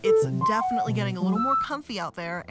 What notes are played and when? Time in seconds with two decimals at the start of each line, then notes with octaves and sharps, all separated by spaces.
0.04 A4
0.22 C3
0.41 C6
0.61 F#5
0.87 B2
1.20 F#3
1.35 E6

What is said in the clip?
It's definitely getting a little more comfy out there.